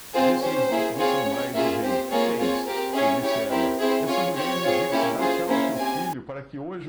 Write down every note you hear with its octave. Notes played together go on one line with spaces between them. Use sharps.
C4 F4 G#4 C5
C#4 G4 C5
A#3 E4 G#4
C4 F4 G#4 C#5
C#4 G4
A#3 C#4 F4 G#4 E5
C4 G4 C5
A#3 F4 G#4 C#5
C4 F4 G#4 C#5
C4 G4 A#4
C#4 E4 G#4 C#5
C#4 E4 G4 C#5
C4 E4 G4 A#4
C4 E4 G#4 C5
C#4 F4 G#4 C#5
C4 G4 C#5
C4 F4 G#4
A#3 C#4 E4 G4
C#4 F4 G#4 C5
A#3 C#4 E4 C5
C4 G4 G#5